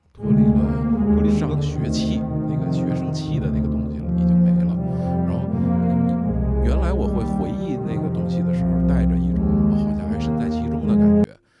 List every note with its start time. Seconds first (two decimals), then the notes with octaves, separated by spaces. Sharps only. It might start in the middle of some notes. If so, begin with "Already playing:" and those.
0.19 D2 C3 G#3
0.58 A#3
0.95 D#2 G#3
1.33 D3
1.70 D2 C3 D#3
2.46 F2 C3
3.23 D2 C3
3.98 D#2 F3
4.73 F2 C3 G3
5.49 F2 C3 A#3
6.25 C2 C3 G#3
7.00 D#2 G3
7.76 F2 C3 D#3
8.14 F3
8.53 C2 C3
9.28 D#2 G#3
10.03 D#2 A#3
10.80 F2 C3 G#3